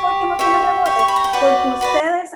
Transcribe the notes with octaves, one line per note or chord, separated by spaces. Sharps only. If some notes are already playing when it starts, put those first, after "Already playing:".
Already playing: G4 C#5 E5
G4 C#5 E5
G4 C#5
C#6
B5
A#5
G5
F#4 B4 D5 F#5
F#4 B4 D5